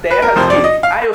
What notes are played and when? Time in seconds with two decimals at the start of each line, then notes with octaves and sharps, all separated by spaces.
0.11 B4
0.22 A#4
0.36 F2 C3 F3 C5
0.50 D5
0.64 D#5
0.83 F5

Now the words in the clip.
terras que, ah, eu